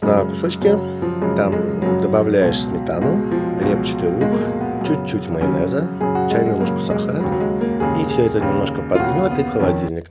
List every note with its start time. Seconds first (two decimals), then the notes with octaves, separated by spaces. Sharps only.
0.02 F#2 C#3 G#3
0.62 F#2 C#3 F#3
1.02 F3
1.22 F#2 C#3 G#3
1.52 G#3
1.82 F#2 C#3 F#3
2.41 C#2 B2
3.01 C#2 B2 G#3
3.31 F3
3.61 C#2 B2 F#3
4.21 C#2 B2 G#3
4.32 A#3
4.41 G#3
4.61 B3
4.81 F#2 C#3
5.41 F#2 C#3 C#4
6.01 F#2 C#3 G#4
6.15 F#4
6.31 G#3
6.46 G#3
6.60 F#2 C#3 A#3
6.90 G#3
7.20 C#3 F#3
7.24 D#2
7.32 F#3
7.40 G#3
7.61 A#3
7.80 D#2 C#3 G#4
8.10 G#4
8.40 D#2 C#3
8.95 F4
9.00 D#2 C#3 F#4
9.30 B3
9.60 F2 D#3 C#4